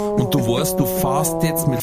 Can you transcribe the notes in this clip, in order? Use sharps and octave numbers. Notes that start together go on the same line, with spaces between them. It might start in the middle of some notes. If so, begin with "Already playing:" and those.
Already playing: G#3
F#3
E3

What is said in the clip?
Und du weißt, du fahrst jetzt mit